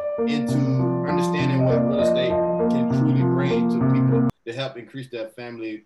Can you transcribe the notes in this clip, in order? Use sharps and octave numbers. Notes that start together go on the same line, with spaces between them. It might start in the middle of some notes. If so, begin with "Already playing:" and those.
Already playing: D5
A#3
C3
F3
F3
C3
D#5
A#3 D5
D5
F3 D#5
F3 D#5
A#3
C3
F3
A#3
C3
A#3